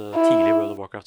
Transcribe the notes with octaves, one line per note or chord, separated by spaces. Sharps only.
E4